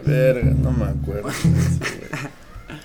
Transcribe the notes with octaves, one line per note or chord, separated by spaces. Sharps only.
D3
D2 C3
F2 C3 E3